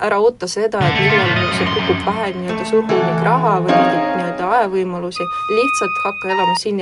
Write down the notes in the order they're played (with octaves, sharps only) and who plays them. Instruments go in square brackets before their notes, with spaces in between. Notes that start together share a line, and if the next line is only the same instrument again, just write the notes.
[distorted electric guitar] D3
A3
F4
A2
D#5
F#2
C6
F#2
[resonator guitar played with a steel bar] A3
E3 F#4 A4
C4 D#4 G#4 C#5 F5
[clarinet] D#6
A#5